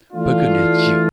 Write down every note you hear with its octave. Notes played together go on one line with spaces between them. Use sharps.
E3 A3 D4 F4